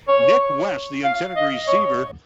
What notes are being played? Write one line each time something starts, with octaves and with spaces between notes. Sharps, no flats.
C#5
F5
D#5
C#5